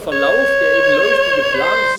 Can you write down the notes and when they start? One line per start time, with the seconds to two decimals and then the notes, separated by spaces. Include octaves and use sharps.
0.12 C#5
1.55 C5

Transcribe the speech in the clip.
Verlauf, der eben läuft wie geplant. Es